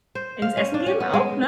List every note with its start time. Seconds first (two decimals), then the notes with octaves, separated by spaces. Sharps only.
0.15 C5
0.42 F5
0.57 C#4
0.74 D4
0.86 C#4
1.00 B3
1.13 G#3